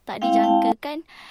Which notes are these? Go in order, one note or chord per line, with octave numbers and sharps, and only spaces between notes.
G#3 C4 E4 F5 G5
G5 A5